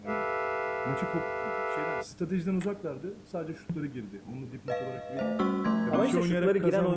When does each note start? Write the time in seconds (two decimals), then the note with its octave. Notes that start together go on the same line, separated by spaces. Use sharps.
0.06 G4 A4 B4 E5 F5
4.68 B4 D#5 F5
5.17 A3 C5 E5
5.39 G3 C#4 F#4 C#6 E6
5.64 F3 A3 C6 G#6
5.93 B3 C#4 D6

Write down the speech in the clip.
Hani maçı kop şeyden stratejiden uzaklardı. Sadece şutları girdi. Onu da dipnot olarak vereyim. Ya Ama işte şey oynayarak şutları giren kazanmadı.